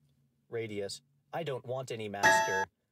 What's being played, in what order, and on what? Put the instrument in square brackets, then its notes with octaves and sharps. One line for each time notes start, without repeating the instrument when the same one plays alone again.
[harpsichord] E5 [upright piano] A5 G#6 A#6